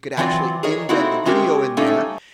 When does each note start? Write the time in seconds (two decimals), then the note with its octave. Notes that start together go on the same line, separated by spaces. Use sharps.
0.17 E3 F#3 C4 F4 D5
0.63 G#4 A#4 C#5 D#5
0.89 A3 A#3 C4 D#4 E4 F#4
1.25 G#3 C4 C#4 G4 A#4
1.77 G3 A3 A#3 C#4 D#4